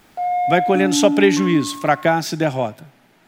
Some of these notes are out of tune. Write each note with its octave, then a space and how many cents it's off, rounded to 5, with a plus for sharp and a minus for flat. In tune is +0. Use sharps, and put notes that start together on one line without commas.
F5 +40
D4 -25
C#6 -40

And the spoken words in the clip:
vai colhendo só prejuízo, fracasso e derrota.